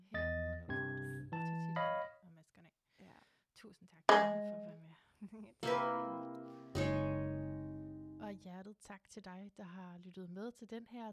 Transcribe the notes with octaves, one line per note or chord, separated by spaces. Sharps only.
E2 D#5 A6
C2 G2 C3 G#6
E3 A5
C#5 D#5 F5 B5
G#3
C3 A#3 E4 B4
F#1 G#3 D#4 C#5